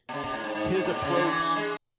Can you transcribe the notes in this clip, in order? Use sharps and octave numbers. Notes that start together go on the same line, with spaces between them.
B2
C#3
B2
A2
G#2
G#2
G#2
A2
B2
C#3
D3
E3
G#3